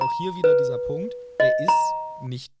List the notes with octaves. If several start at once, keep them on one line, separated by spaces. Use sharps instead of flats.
A#5
B4
D#5
A#5